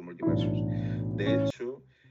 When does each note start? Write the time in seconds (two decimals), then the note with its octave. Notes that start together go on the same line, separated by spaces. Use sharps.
0.22 E4
0.27 B1 A2 E3 D4
1.26 A2 E3 C#4